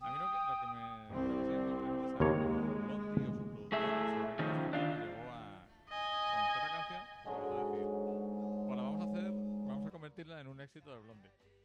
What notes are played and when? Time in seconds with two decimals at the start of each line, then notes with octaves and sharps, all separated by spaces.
0.01 G5 D#6
1.09 C2 C4
2.20 D#2 G#3 A#3 C#5
3.72 A2 A3 G#4 E5
4.39 D#3 F3 C#4
4.73 D4 F4
5.89 D#5 G#5
7.25 G#2 D3 F#3 G#3